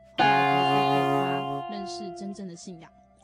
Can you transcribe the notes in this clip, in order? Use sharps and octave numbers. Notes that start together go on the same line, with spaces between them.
C#3 F4 F#5 G#5